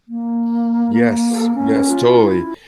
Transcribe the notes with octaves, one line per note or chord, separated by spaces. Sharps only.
A#3
C#4
F4
E4